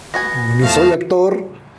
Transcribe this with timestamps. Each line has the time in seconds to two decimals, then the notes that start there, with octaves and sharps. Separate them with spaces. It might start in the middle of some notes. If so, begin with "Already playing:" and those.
0.14 B3 F#4 G#5 A#6
0.61 E2 F3 A3 F5 A5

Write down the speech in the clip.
ni soy actor,